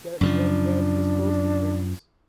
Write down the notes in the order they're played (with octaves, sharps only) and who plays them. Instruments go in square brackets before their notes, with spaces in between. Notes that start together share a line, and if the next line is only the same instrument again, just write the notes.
[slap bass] F#2 C#3 F3 [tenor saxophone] D4